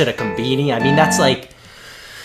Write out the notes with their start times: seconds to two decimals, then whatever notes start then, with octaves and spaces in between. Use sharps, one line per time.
0.18 E3 A4 B4
0.80 F#2 A#3 A5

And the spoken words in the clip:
at a combini. I mean that's like